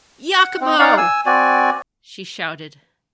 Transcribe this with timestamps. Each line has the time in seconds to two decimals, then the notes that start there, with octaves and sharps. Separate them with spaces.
0.38 F#5
0.61 C4
0.79 D#4 D5 F5 F#5
0.98 G#5 E6
1.26 C4 F#4 D5 G#5